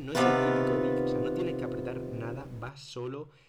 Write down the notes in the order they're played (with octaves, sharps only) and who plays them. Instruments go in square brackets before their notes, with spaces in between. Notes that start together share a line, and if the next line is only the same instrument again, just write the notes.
[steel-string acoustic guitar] C3 D#3 B3 F4 B4